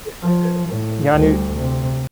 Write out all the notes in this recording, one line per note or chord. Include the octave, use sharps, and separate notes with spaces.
F3
A2
D2 G3
C3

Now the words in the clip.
e, yani